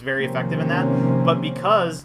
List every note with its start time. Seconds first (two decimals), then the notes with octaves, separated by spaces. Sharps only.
0.14 C3 D#3 F3 A#3 C4 C#4